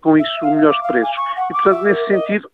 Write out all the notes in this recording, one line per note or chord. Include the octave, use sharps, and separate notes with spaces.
E5
F5
E5
D6
F5
G#5
C#6
F#5
D6
E5
A#4
D#5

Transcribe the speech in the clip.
com isso melhores preços. E, portanto, nesse sentido,